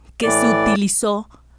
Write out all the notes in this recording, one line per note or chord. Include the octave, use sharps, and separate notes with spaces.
A2 E3 D5